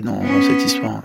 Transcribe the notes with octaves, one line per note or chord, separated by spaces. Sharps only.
B3 C#4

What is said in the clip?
dans, cette histoire?